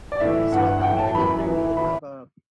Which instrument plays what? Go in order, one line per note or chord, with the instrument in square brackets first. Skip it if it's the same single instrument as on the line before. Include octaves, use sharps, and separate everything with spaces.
[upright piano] D5
A2 E3 E5
G2 E3 F#5
F#5
A2 E3 G5
A5
F#2 E3 B5
A2 E3
E3 B5